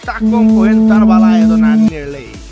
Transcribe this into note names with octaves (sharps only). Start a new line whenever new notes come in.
A3